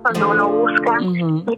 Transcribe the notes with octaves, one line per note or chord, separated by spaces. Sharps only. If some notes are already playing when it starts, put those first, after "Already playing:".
D3 F3 A3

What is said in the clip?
Cuando uno busca y